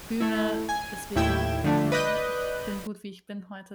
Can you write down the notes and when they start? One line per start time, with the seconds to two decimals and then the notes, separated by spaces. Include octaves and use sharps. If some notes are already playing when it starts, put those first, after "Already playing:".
0.20 A3 E4
0.69 G#5
1.16 D#2 A2 E4 G5 G#6 E7
1.64 D3 F3 A3 D4
1.92 B4 D5 D#5 D#6 F#6 G6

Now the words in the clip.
Bühne. Deswegen hier, ich bin gut, wie ich bin heute.